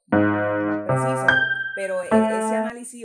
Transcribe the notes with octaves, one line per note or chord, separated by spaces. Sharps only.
G#2
C3
G6
A3